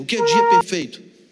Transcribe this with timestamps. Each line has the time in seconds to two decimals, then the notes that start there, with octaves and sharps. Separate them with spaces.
0.18 A#4